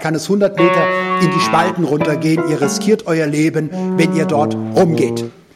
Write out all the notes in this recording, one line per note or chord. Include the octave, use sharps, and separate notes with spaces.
F#3 C#5
C#6
A2
E3 E4 D5 D#5 B5
E4 F4 B4
G3 A3 G#4 C#5 F5 F#5
F#3
A2
A#2